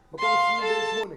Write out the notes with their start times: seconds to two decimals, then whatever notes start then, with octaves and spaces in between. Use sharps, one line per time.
0.18 F5 C6
0.61 A4 A5